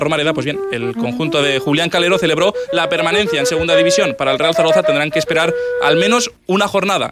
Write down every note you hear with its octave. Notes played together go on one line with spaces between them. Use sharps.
D#4
G4
G4
A#3
B3
E4
G4
A#4
A#4
B4
B4
B4
C#5
C#5
D#5
G#4
A#4
B4
B4
C#5
D#5
E5
E5
D#5
D#5
D#5
B4
B4